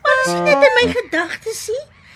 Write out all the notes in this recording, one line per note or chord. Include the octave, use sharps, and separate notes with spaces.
C5
F3
C#4
A5
F2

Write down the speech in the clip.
Maar dis nie net in my gedagtes nie.